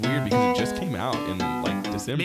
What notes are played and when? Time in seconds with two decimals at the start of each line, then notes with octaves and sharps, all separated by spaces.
0.03 C3
0.31 B3
0.58 G#3
1.13 D3
1.40 B2
1.66 G2
1.84 G#2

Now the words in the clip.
weird because it just came out in like December.